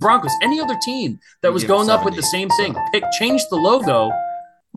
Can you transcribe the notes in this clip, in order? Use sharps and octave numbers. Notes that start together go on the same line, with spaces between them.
G5
A5
A#5
A5
G5
A5
A5
A#5
A5
F5
D#5
A5
G5
G5
F5